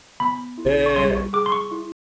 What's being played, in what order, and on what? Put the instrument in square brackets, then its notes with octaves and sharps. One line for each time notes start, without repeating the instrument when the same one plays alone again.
[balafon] B3 [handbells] B5
[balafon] E4
[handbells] C#6
[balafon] G3 [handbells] C6
[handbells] C#6
[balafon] G#4 [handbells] D6
[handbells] C6
C#6
[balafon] E4